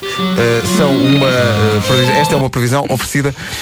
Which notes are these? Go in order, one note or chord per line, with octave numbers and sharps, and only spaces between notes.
G4
F#3
F4
F#3
C#4
D#5
G#2
C5
A5
E3